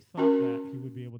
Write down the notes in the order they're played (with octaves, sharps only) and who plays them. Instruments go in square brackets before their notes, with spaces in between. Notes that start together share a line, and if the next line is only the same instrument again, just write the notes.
[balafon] C#4 F#4 A#4